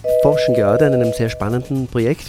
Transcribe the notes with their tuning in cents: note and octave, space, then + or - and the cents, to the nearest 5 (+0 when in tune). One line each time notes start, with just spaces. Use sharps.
B4 +0 D#5 +10